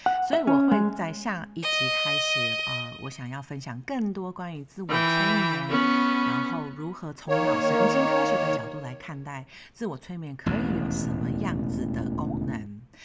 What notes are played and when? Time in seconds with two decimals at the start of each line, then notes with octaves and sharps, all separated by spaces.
0.06 F#5
0.33 E5
0.47 C#4
0.72 G#3
1.63 D#5
4.89 E3 G5
5.70 B3 C#4
7.29 D#3 A#3 C#5
10.46 E1 A1 D#2